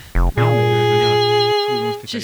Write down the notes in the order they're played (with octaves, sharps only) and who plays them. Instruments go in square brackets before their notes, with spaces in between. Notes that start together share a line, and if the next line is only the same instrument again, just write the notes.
[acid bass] F1
[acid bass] A#2 [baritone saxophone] G#4